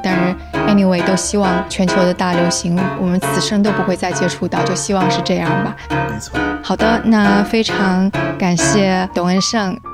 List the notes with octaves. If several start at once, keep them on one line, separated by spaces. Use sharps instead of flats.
D#3 G#3 C#4 E4
D#3 G#3 C#4 E4
F3 G#3 C4 E4
F3 G#3 C4 E4
F3 G#3 C4 E4
F3 G#3 C4 E4
C#3 F#3 A3
C#3 F#3 A3
C#3 F#3 A3
C#3 F#3 A3
C#3 F3 A#3 D#4
C#3 F3 A#3 D#4
C#3 F3 A#3 D#4
C#3 F3 A#3 D#4
F3 G#3 B3 D#4
F3 G#3 B3 D#4
F3 G#3 B3 D#4
F3 G#3 B3 D#4
C#3 F3 A3 C#4 E4
C#3 F3 A3 C#4 E4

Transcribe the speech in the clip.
但是 anyway，都希望全球的大流行我们此生都不会再接触到，就希望是这样吧。没错。好的，那非常感谢董恩胜。